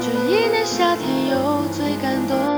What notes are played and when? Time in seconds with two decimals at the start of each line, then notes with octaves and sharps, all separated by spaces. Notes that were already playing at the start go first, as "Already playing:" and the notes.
Already playing: B3
0.15 B4
0.43 G#4
0.72 A3
1.00 D#3
1.28 C#4
1.56 E3
1.85 G#3
2.12 E3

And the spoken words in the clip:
这一年夏天有最感动